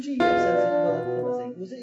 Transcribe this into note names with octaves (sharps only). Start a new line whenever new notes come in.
E2 F4
B2
D4
D4
B2
B2
B3